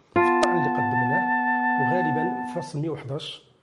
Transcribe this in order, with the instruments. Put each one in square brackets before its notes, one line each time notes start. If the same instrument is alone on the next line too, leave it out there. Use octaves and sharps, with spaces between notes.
[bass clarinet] B3 [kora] F4 [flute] A5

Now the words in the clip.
في الطعن اللي قدمناه وغالبا فصل 111